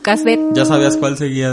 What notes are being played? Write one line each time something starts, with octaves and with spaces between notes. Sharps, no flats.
D#4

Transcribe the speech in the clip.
cassette. Ya sabías cuál seguía